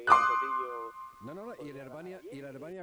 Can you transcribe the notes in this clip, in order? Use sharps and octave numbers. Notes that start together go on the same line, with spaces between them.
C6 D6 D#6 F#6